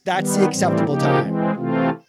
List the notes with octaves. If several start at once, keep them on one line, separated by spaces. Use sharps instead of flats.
D#3 G3 B3
A2 E3 G3 C4
C#3 F3 A#3 D#4 G4
E3 G#3 C4
C3 E3 A3 C4 F4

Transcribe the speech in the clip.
That's the acceptable time.